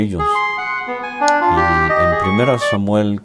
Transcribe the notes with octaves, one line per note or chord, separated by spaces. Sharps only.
G#4
C6
F#5
B3
G#5
D4
F4
G4
D#5
G#4
C#6
D5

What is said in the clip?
ellos. Y en 1 Samuel